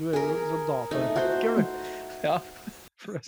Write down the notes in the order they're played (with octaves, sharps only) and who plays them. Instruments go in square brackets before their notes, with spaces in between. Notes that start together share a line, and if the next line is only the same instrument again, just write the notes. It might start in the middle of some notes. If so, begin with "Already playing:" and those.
[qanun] G#4 A#4
A3 D#4
F#4 C5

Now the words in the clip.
Du er jo så, så datahacker, du. Ja.